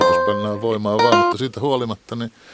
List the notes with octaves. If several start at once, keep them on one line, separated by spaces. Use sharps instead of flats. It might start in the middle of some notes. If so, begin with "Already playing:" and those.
C5
A#4
F4